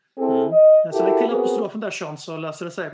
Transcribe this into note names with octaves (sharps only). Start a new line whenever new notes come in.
C4 E4 G#4 A4
D#5
E4 F#4 G4 A4 A#4
B3 C4 F#4 G#4 A#4